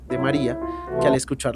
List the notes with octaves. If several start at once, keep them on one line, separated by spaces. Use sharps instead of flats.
F#2 C#3 F#3 E4
E4
E4
F4
C3 E3 A3 F#4
F4